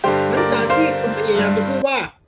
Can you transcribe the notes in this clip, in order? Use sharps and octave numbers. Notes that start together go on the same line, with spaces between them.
G2 D3 G3 G4 C5
A#4 D5
C5 F5
G2 G3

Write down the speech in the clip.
นั้นการที่คนพยายามจะพูดว่า